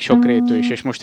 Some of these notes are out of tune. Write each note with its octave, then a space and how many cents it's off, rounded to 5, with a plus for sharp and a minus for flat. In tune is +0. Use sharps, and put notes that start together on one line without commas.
B3 -30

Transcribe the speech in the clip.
sok rétű is, és most